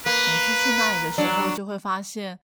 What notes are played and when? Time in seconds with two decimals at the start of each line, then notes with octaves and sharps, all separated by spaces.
0.06 A#3 B4
1.18 F#3 D4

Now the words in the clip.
每次去那里的时候，就会发现，